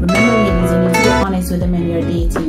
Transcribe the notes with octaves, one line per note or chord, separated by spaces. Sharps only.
E5
B2 B3 E4 C#5
B2 B3 E4
A4
B2 B3 E4 B4